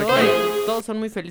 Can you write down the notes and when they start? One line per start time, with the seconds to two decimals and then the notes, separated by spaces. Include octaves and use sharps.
0.09 C5
0.16 A3
0.23 G#4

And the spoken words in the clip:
claro. el- todos son muy felices.